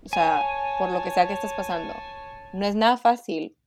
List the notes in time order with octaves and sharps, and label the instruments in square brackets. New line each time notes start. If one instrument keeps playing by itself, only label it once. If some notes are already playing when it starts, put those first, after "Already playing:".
[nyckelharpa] C#5 A5 [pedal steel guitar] G#5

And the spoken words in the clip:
O sea, por lo que sea que estés pasando. No es nada fácil.